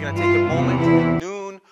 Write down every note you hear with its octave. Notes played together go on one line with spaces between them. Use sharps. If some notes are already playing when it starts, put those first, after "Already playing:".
Already playing: G2 E3
F4
E2 C3 E3
E4